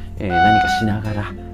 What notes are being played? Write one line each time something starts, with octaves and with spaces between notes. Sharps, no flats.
F#5